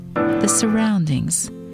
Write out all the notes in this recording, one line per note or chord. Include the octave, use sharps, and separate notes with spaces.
A2 E3 B3 D4 E6
D6